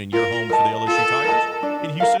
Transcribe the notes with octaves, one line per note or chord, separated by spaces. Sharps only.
F4 A#4
A#4 D#5 A5
F4 A4
A#4 D#5 A5
D4
A#4 F5